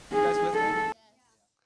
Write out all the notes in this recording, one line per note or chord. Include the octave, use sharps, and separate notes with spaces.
G#4
A4